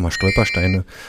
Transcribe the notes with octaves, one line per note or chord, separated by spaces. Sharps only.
A#6
D7
C7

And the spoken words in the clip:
mal Stolpersteine